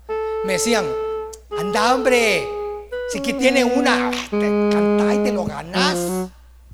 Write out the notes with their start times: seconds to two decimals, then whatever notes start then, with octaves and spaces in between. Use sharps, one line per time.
0.10 A4
1.52 G#4
1.75 B4
1.98 A4
2.21 G#4
2.92 B4
3.15 C#4
3.39 B3
4.33 G#3
5.74 F#3
5.92 F3
6.09 F#3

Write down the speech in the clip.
me decían, anda hombre, si que tiene una, te canta y te lo ganás.